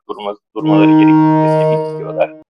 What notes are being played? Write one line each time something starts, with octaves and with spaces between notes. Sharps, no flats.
D#3 D#4